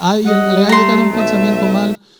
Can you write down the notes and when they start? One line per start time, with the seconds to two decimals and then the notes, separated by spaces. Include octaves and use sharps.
0.24 G3 D#5 F#5
0.69 A3 A#5 C6
1.13 B1 A3 E5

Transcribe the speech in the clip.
¿Le ha llegado un pensamiento mal?